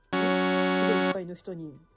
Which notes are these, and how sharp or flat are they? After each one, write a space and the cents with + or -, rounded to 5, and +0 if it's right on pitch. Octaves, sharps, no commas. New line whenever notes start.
F#3 +0 C#4 +15